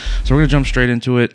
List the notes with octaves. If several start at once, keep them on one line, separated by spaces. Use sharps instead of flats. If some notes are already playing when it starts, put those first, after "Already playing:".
E1
F#1
D#1
D1